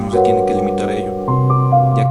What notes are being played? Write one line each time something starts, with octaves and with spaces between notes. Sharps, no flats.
F#4 A#4 B4 C#5 F#5